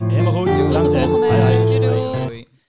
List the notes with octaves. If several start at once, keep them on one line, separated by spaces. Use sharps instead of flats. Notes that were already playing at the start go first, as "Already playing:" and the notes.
Already playing: A2 F3
F4
F2 D3 F3 G4
A4
A4
A2 F3
C3